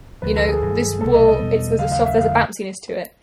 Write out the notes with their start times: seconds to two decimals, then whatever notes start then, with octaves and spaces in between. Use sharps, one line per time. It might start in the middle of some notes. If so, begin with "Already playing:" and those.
0.22 D2 C3 F3 B4
0.36 A4
0.49 G#4
0.62 G2 D#3 F#3
1.01 C2 B2 G3 A4
1.14 D#5
1.27 D#5
1.40 E2 B2 G3 B3
1.79 D#2 C#3 F#3 A3 F5
1.92 F5
2.05 E5
2.18 F2 D3 F3 A3 F5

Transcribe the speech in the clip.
You know, this wool, it's there's a soft, there's a bounciness to it.